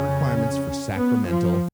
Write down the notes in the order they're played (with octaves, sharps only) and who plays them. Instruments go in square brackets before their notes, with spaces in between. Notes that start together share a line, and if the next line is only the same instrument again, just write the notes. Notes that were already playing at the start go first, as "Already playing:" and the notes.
Already playing: [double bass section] F2 C#3 C#4
B3
F3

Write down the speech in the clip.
requirements for sacramental